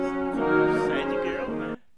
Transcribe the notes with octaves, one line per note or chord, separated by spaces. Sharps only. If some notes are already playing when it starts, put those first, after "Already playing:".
Already playing: F#3 C#4
D#3 F#3 A#3 D#4 A#4
C#4 G#4 C5
D#3 A#3